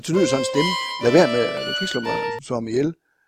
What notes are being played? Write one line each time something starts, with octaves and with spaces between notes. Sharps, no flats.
C5
B5 C6
D5 E5
F#6
A#4 A5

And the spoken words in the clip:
Til lyder sådan en stemme. Lad være med, du ikke slår, mig, slår mig ihjel.